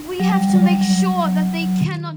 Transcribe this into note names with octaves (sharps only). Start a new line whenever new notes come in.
F#3
G3
F#3
G3
F#3